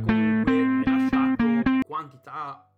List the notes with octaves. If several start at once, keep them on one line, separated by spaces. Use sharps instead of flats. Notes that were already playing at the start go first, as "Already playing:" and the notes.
Already playing: A2
A3
C4
C4
C4
A#3
C4